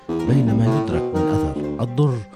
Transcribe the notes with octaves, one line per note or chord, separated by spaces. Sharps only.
E2
A#1
C2
A2
B2
D#3
D2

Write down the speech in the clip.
بين ما يدرك من أثر الضر